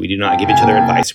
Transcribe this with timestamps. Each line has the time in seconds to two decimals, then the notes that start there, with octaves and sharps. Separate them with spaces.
0.25 F2 G5
0.43 F1
0.49 G#5
0.60 A#3
0.72 G5
0.77 F1